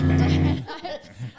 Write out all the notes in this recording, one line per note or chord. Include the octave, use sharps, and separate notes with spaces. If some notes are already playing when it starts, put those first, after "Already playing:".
Already playing: F2 D3
E3
D#3